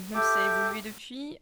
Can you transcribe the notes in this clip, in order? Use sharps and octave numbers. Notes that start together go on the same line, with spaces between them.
G4 A4 E5 D6